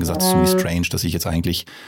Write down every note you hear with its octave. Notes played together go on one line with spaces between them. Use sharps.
D3
D#3
F#3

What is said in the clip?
gesagt, es ist irgendwie strange, dass ich jetzt eigentlich